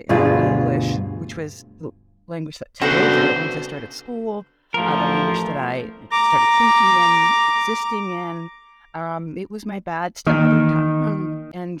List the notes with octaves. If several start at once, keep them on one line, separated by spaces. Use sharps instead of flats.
D2 G2 B2 F4 G#4
C#3 B3 D4 F#4 A4 B4 C5
A1 F3 A3 A#4
A#5 D6
D#3 E3 A#3